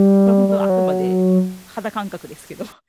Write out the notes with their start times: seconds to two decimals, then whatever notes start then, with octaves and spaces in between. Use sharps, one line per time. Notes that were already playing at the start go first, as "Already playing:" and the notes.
Already playing: G3
0.49 G3
0.59 G3
0.70 F#3